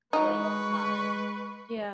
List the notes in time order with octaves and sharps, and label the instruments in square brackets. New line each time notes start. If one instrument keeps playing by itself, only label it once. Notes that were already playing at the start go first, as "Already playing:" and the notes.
[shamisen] F#3 D#4 [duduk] G#3 [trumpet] B4 [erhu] C#6